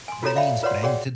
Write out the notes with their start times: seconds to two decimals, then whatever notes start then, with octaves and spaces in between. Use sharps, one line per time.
0.08 G#5 C6
0.23 F4 F#4 A4 C#5 A#5
0.36 D5 E5 F5 G5 B5
0.63 F4 B4 C#5 D5 F#5 C6
0.83 F#4 G#4 C#5 D5 F#5 G5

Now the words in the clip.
blev minsprängd till